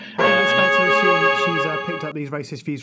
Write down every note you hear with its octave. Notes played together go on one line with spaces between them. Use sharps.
G#4 C#5